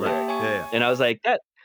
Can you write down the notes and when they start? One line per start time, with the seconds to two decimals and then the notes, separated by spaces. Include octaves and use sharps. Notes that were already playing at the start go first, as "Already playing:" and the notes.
0.05 A#3 G4 E5 G5 A5
0.28 C#5 G#5 C#6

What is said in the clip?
lyric yeah yeah and I was like, that